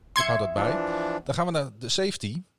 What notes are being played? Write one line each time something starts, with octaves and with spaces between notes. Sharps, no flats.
E2 E5 C6 G#6 C#7
E3 F3 D4